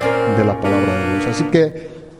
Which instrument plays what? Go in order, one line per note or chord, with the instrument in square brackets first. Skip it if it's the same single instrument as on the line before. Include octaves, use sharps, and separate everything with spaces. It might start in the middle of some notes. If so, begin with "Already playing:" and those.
[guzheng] A#2 C#4 F5 [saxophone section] C4 [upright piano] A#4 D5
[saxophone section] A#3 B3 [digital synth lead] D4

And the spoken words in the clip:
de la palabra de Dios. Así que